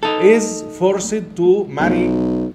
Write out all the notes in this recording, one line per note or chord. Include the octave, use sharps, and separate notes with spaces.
D#4 A4
B1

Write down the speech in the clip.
is forced to marry